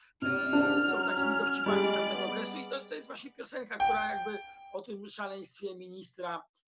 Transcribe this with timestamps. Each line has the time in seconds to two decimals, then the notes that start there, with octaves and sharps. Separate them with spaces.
0.22 C3 F6
0.53 D#2 G#2 D4
0.87 F#3
1.17 C#4
1.66 G3 G#3 D5
2.13 B3
3.80 G5